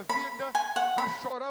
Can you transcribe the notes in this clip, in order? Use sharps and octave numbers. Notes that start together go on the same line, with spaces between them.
B5
G#5
F#5
B5